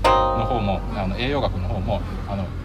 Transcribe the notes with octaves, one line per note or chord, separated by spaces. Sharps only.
F#3 A#3 C4 D#4